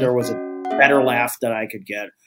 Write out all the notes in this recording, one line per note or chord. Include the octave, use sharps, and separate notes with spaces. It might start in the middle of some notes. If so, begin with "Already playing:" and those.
Already playing: D#5
C#4 F#4
F#5
A#3 C#4 G#4 E5
D#5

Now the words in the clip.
there was a better laugh that I could get